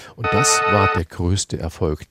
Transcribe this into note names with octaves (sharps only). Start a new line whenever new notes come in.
A4 D#5 F#5 D#6